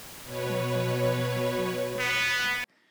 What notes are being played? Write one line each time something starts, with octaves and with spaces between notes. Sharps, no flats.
B2 B4 C#5
B3